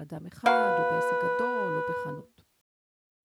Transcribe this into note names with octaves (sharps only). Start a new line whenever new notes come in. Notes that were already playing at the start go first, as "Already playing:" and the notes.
A#3 F#4 B4 F5